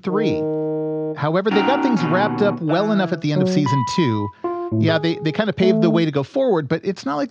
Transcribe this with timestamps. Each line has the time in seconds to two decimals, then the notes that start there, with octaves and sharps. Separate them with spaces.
0.08 D#3
1.51 C#4 D#4 F#4 A#4 G5 A#5
1.97 D#2 B2 C#4
2.69 E3
3.36 F#3
3.66 B5
4.44 F4
4.72 A2
4.88 G#4
5.62 A3